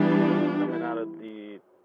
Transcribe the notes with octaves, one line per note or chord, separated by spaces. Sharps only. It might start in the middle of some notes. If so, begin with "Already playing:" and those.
Already playing: E3 G3 B3 D4
F4
E4